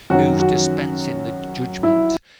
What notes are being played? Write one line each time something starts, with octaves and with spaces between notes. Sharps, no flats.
F#2 D#3 F#3 F#4
F#4
E4